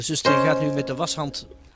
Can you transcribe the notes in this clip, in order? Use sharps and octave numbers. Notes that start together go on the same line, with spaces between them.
C#4 C5 D#5